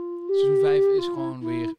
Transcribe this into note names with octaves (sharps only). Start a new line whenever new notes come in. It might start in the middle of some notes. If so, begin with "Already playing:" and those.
Already playing: F4
G4
F4
E4
E4